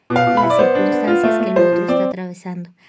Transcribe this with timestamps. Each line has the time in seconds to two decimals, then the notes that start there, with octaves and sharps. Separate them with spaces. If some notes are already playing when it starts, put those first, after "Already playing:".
0.10 B2
0.16 F5
0.27 B2
0.37 B5
0.43 E4
0.50 D5
0.58 B3 C5
0.75 D4
0.91 B3
1.07 F4
1.24 A3
1.40 A3
1.56 F3 C5
1.72 F3
1.88 C4 D5